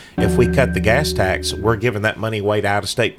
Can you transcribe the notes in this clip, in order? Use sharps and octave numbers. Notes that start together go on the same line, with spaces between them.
D#2 F3 C#4 D4 F#4 G6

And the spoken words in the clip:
If we cut the gas tax, we're giving that money away to out of state